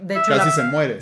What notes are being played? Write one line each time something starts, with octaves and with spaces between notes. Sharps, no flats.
E5
F5
E5
F5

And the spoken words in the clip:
De hecho, casi se muere.